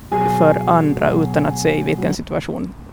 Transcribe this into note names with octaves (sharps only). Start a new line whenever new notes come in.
B2 F#3 G#4 G#5
B2 F#3
F#3